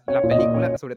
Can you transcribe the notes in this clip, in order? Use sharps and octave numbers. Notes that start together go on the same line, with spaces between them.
C#4 C#5
A#2
D#5
A#2
C#4 C#5